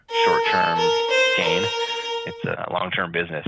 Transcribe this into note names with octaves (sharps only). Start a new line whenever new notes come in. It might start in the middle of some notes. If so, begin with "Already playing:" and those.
A#4
A4
A#4
C5
A#4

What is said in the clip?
short term gain. It's a long term business.